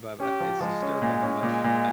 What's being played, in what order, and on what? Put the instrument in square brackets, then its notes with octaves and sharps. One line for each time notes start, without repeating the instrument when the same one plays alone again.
[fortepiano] C#4 [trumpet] G4
[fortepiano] F3
[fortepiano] F3 [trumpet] G#3
[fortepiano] C#4
A#2
C#4
A#2
A#2